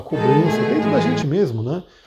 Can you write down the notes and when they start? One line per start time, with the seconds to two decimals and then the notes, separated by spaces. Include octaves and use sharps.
0.13 D#3 G#3 A4
0.47 B2 A3 G#4
0.79 A2 E3 G#3 G#4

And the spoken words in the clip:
cobrança dentro da gente mesmo, né?